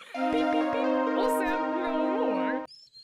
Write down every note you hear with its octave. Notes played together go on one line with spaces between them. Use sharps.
C4 D#4 F5
F5
C#5
C5
A#4
A#4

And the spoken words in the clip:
pip, pip, pip och sen no more.